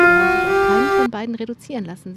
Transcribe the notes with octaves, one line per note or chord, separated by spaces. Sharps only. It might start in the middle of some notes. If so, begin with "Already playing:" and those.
Already playing: F4
F#4
G4